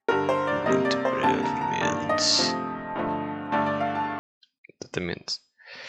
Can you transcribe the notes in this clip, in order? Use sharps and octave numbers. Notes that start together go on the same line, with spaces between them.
G2 D3 G3 A#4
C5
D5
C3 G3 A#3 D#5
D5
C5
F2 D3 G3 A#3 A5
A#5
A#5
G2 D#3 A#3 D5
D#5
C3 F3 A3
G2 D3 F3 A3
G2 D3 A3 D5
D5
F5
A5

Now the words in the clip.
muito brevemente. Exatamente.